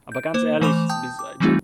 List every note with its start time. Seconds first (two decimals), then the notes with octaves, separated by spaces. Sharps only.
0.12 G6 D7
0.34 A#3 C5
0.61 E3 A3 C5 B5 D6 F7
0.89 G5 A5 D#6 G6
1.19 D6
1.40 E3 G3 A3 C4 D#4 F4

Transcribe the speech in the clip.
Aber ganz ehrlich, bis,